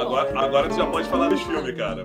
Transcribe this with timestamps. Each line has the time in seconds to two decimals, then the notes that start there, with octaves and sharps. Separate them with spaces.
0.21 C#3
0.41 C#3
0.58 G4
0.70 A3
0.82 A#3
0.99 D5
1.14 F4
1.27 A4
1.48 G4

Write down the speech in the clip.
Agora, agora tu já pode falar dos filmes, cara.